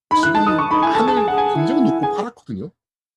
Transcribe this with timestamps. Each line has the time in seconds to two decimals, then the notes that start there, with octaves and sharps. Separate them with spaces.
0.11 D#4 B5
0.23 E4 F#6
0.35 D#4 A5
0.47 D#4 D#6
0.59 C#6
0.71 D#4 B5
0.82 E4 G#5
0.94 A4 A5
1.06 G#4 A5
1.17 G#5
1.28 G#4 F#5
1.38 G#5
1.55 E4
2.03 G#4 G#5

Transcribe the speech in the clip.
지금 하늘 굉장히 높고 파랗거든요.